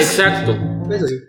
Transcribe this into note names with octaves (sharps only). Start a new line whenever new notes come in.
F3
A1
A2
A1
F3